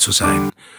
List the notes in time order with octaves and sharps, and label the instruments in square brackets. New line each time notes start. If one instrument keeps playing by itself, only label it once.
[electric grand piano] D3 G3 D4 D6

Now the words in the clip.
zu sein,